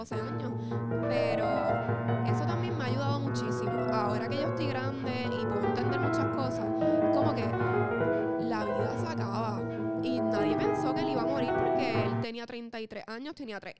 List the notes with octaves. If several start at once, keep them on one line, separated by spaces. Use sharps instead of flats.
A#2 A4
A#2
A#2
A#2
E3 A#4
D5
C3
D#5
E3 F#5
F5
C3
E5
A#2 F5
A#2
A#2 F#5
A#2
A#2
A#2
A#2
A#2
B2
B2
B2 F5
E5
B2 F5
A#2
A#2
C#5
A#2 C5
A#2
A#2
A#2
A#2 B4
A4
A#2
G#4
A#2 G4
F#4
A#2
F4
A#2 E4
A#2
E3
A2
E3 D#4
A2
A#2
A#2
F#4
A#2 F4
G#4
A#2
A#4
E3 B4
A2
E3
A2 C5
B4
A#2 A#4
A#2
A#2
A#2
E3 A#4
A2
E3
A2
D#3 G#4
G4
C3
G#4
D#3
C3
E3
C3
F#4
E3 G4
C3
A#2 G4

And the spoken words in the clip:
12 años, pero eso también me ha ayudado muchísimo. Ahora que yo estoy grande y puedo entender muchas cosas, es como que la vida se acaba. Y nadie pensó que él iba a morir porque él tenía 33 años, tenía tres